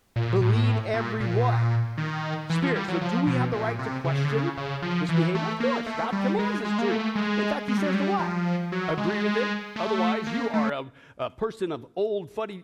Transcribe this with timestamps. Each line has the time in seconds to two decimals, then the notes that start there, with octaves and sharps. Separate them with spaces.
0.16 A#2
0.42 A2
0.94 A#2
1.20 A#2
1.98 D#3
2.50 E3
2.62 F3
2.76 G3
2.88 F#3
3.02 F3
3.27 B2
3.53 A#2
3.79 C3
4.05 C#3
4.24 D3
4.30 C#3
4.57 C#3
4.82 F3
5.09 E3
5.35 A3
5.60 A#3
5.86 A3
6.12 G3
6.39 G#3
6.65 G#3
6.79 A#3
6.91 A3
7.16 G#3
7.68 G#3
7.77 G3
7.86 F#3
7.95 G3
8.19 F3
8.72 F#3
8.98 G#3
9.76 A3
10.27 A#3
10.54 A3